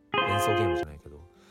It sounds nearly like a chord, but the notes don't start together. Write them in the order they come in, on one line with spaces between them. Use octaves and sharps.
G#4 C5 F4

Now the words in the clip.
う連想ゲームじゃないけど